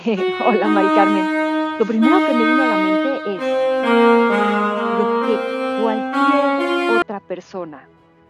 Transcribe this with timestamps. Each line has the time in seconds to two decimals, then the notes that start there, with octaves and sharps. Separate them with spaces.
0.18 F#4
0.64 D#4
2.01 D#4
3.39 C4
3.84 A#3
4.30 G#3
4.75 A#3
5.21 C4
6.12 C#4
6.59 F4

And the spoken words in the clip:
hola Mari Carmen, lo primero que me vino a la mente es, lo que cualquier otra persona